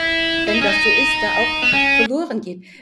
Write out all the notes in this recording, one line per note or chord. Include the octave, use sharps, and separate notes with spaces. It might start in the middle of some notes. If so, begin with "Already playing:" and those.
Already playing: E4
E4
D#4
C#4
D#4
B3
C#4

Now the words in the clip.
wenn das so ist, da auch verloren geht.